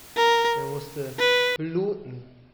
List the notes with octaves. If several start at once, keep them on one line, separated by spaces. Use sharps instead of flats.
A#4
B4